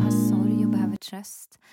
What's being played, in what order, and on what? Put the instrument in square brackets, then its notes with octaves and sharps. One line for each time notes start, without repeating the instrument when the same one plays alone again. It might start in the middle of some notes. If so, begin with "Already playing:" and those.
Already playing: [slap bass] A#2 G#3 D4